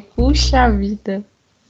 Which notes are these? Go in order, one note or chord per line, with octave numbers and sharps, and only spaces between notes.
B1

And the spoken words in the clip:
Puxa vida.